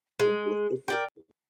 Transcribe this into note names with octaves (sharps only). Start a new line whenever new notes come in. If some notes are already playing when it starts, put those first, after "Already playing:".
G#3
A#4 D5 G5